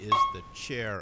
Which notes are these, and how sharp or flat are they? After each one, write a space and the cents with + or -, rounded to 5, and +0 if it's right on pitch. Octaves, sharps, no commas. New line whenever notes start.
C#6 -30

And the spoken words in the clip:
is the chair